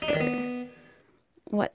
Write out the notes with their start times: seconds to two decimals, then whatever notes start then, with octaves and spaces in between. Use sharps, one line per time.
0.02 D#4
0.08 D4
0.14 D#3
0.21 B3